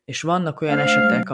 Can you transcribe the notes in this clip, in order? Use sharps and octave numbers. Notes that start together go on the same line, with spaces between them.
A3 D4 C5 F5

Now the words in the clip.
És vannak olyan esetek, mm.